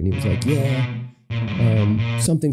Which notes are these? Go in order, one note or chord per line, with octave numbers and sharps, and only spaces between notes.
C#3
B2
A#2
B2
A#2
G#2
F#2
G#2
A#2